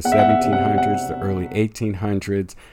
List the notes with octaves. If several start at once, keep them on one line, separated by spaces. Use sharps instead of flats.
E2 F#5
E5
F#5
E5
C3
F#5
F#5